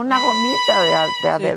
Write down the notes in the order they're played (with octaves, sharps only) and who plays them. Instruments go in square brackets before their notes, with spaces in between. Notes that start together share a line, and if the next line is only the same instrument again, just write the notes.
[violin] B5